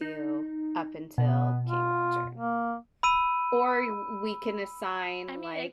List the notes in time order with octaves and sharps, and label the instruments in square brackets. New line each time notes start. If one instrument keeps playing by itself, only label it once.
[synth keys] D#4
[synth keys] B2 [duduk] B3
[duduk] F4
A#3
[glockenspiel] B5 E6 D#7